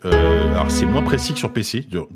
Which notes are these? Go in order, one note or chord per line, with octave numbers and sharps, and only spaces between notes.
D2 E3 G#3 B4
B3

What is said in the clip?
Euh, alors c'est moins précis que sur PC.